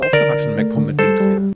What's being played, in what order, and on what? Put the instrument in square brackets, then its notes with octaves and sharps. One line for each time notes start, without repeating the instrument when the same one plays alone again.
[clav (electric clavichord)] C5
[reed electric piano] D3 [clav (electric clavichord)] A#4 D5
[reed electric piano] D3
A3
D3
[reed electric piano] G3 [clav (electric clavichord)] A4 C5
[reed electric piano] G3